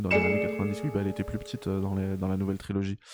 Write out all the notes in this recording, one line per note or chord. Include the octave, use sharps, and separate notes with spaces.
A3 G#4 D5 C7 C#7 E7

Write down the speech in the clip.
dans les années 90. Oui, bah elle était plus petite euh, dans, la nouvelle trilogie.